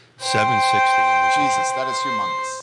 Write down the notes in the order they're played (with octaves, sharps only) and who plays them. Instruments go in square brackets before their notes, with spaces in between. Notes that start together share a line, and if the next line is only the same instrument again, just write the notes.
[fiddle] C5 G5
C5